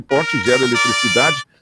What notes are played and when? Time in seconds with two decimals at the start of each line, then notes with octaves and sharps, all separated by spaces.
0.10 A#4
0.45 A#4
0.75 D5